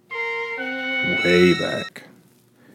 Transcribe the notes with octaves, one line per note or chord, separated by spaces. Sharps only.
A#4 C6
C4 F#5
E6 A#6